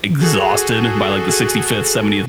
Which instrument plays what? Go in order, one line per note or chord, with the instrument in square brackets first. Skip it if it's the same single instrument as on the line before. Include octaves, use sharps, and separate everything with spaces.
[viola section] F#4 G#4 A4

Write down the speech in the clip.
exhausted by like the 65th, 70th